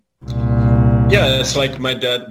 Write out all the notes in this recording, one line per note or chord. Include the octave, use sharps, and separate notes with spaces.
C2 A#2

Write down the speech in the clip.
Yeah, it's like my dad.